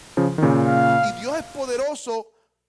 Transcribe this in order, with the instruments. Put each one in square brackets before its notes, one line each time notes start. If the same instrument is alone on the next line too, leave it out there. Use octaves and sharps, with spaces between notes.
[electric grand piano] C#3 F3
D#3
A#2 C#3
[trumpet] F5